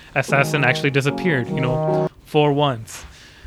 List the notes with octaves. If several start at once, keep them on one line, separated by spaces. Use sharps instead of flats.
D#3 G#3 B3 F#4
C#3 F#3 A#3 C#4
D#3
F#3 C#4 F#4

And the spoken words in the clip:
Assassin actually disappeared, you know, for once.